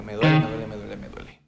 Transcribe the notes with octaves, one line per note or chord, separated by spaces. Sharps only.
D#3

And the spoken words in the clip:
Me duele, me duele, me duele, me duele.